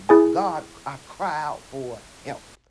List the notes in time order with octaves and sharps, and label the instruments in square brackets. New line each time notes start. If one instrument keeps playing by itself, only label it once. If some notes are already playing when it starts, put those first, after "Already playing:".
[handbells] E4 G#4 G#5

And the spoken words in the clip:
But God, I cry out for help.